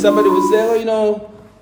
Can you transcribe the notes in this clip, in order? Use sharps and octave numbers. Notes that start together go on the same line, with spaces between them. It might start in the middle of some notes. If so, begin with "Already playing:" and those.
Already playing: G3 D4 F4
C6
B5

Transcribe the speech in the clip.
somebody will say, Oh, you know,